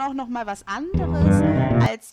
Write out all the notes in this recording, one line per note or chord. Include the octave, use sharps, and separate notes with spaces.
E2
G2
D#3
C3
A#2